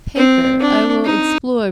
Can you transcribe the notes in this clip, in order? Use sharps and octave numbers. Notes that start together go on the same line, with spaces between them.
C4
D4
D#4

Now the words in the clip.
paper, I will explore